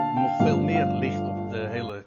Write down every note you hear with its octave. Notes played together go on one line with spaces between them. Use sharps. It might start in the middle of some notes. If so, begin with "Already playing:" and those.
Already playing: D3 F5 A5
G5
G1 G2 D3 F3 A3 F5
F5